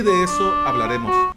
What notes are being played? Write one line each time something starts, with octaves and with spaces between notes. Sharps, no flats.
C#5
D4
F4
F#4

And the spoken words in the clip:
de eso hablaremos